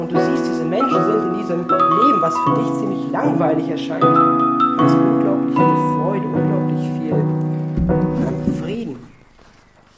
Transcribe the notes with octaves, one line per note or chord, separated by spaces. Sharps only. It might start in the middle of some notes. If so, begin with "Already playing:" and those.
Already playing: B3
E3 B3 F#4 C#5
E6
E3 B3 F#4 C#5 D#6
E3 B3 F#4 C#5 E6
D#6
C#6
D#6
B5
C#3 E3 B3 C#6
C#3 E3 B3
C#3 E3 B3 D#6
E6
D#6
D#6
E6
C#3 E3 B3 C#6
D#3 F#3 B3 B5
D#3 F#3 B3
D#3 F#3 B3
D#3 F#3 B3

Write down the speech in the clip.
Und du siehst, diese Menschen sind in diesem Leben, was für dich ziemlich langweilig erscheint, haben sie unglaublich viel Freude, unglaublich viel ähm, Frieden.